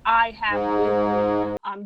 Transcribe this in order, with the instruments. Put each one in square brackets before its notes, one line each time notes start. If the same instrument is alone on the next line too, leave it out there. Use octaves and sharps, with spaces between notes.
[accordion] G#2